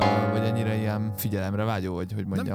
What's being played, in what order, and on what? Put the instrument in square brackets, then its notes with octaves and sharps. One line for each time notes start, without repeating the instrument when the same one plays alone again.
[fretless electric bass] G2 [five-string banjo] B3 C#4 F4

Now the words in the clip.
vagy ennyire ilyen figyelemre vágyó, vagy hogy mondjam?